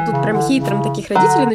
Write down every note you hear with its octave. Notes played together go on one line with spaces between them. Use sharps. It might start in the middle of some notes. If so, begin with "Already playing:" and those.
Already playing: E3
C#3
D3
C#3
D3 F#3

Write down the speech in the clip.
тут прям хейтером таких родителей, но